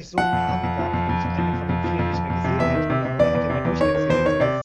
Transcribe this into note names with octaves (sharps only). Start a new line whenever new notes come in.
F3 F#5
F2
F2
F2
F3
F2
F2
F2
F3
F2
F2
F3
F2
F2
F2
C3
E2 E5
D#3
C3
C3
E2 D5
E2
C3
E2
D#3 C#5
D#3 C#5
E2 C5
D#3 C#5
C3 D5